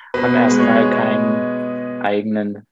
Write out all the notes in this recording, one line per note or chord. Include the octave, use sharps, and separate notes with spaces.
B2 B4
B4
G#3 B3
C#5
B2 D#5